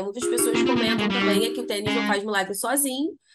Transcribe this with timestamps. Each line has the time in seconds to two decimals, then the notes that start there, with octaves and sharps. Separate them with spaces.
0.22 F4 G#4
0.39 D#4 G4
0.55 A#3 C#4 F4
0.66 C4
0.77 A#3
0.88 A#3
0.99 G#3
1.10 G3
1.21 D#4 G4
1.87 G#3 C#4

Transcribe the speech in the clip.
Muitas pessoas comentam também é que o tênis não faz milagre sozinho,